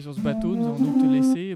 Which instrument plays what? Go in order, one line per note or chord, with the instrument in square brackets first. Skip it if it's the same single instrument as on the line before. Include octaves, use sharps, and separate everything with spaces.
[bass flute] G3
A3
A#3
C4
D4
C4